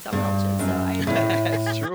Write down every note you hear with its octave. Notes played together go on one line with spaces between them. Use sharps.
G2
F#2
A2